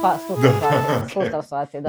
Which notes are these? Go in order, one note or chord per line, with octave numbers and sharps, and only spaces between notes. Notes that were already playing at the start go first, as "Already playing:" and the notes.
Already playing: E4
G#4
A4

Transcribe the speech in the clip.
Pa, sustav shvati, sustav shvati, da.